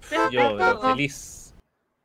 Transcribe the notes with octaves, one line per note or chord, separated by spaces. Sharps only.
E4 A4 C5
C#4
F#4 A#4
C4